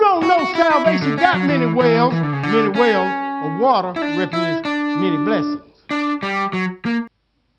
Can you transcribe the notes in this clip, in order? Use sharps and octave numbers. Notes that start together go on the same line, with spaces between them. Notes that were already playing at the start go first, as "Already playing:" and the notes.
F#4
F#4
E4
E4
F#3
D3
C#4
F#3
E3
E3
E3
D3
C#3
D3
C#4
E4
D4
E4
D4
D4
G3
F#3
A#3